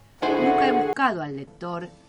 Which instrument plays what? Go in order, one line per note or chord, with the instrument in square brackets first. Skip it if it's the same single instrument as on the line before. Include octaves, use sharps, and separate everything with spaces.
[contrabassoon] D3 [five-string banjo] F3 E4 C5 [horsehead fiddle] F#4 G#4 [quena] F#5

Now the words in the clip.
Nunca he buscado al lector,